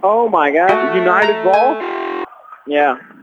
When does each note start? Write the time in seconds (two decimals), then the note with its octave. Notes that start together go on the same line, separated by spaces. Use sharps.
0.69 F#4 A4 E5
1.22 A#5
1.54 G#5
1.81 F4 G4